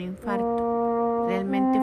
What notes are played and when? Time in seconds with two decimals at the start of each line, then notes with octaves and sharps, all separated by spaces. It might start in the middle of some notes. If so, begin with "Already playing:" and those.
0.24 A#3
1.49 C4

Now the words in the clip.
infarto. Realmente